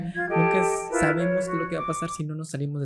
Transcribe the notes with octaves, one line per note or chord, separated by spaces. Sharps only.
F4 G#6
G4 A4 D#5
E4 F4 A#4 B4
C#5
F#4
D6